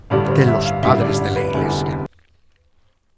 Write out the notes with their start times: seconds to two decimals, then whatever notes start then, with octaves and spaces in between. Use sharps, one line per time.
0.10 A1 G2 D3 G3 D5
0.28 C5
0.47 E5
0.65 F5
0.82 A1 G2 D3 G3 E5
1.01 D5
1.36 B4
1.54 F1 E2 D3 G3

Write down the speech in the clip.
de los padres de la Iglesia.